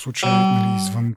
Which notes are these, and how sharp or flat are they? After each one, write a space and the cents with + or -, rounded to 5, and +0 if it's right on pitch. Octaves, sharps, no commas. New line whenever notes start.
G3 -45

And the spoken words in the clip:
случая нали, извън